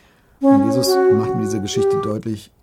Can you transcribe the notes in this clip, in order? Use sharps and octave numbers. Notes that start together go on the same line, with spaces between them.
C#4
F#4
G4